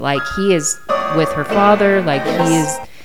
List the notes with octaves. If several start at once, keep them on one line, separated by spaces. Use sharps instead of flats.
D#6 F6 G#6
G1 C#5 D5 C#6 D#6
F#1 C#2 A#2 A3 E7 F#7
A1 G5 A#6
A3 C4
C5 G5 A#5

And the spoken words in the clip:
Like he is with her father. Like Yes. he is.